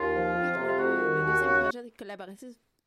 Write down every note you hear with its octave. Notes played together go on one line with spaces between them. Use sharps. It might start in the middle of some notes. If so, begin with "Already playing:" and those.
Already playing: D#2 F4
F3
F2
C3
F4
F2 F#4
D#3
D#2
C#3